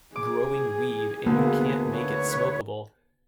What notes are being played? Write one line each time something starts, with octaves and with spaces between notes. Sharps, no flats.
G#4 D6
D2 A#3 B3 G#4
B4 C#5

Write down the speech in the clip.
growing weed and you can't make it smokable,